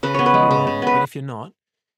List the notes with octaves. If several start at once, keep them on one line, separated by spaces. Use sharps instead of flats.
C#3 B4
B3 C#5
B4
G#3
C#3
C#3
B3 B4